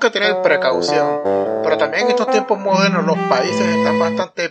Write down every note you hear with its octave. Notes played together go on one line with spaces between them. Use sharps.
F#3
F2
D3
G2
A2
B3
C4
F3 G3
G4
A2 B4